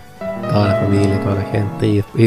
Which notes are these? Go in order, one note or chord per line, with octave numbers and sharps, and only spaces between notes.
G3 E5
A#2
D#5
A#2
G#3 E5
C#3
C#3
A#3
B2
A#3
E3
C#3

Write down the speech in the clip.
toda la familia, toda la gente, y,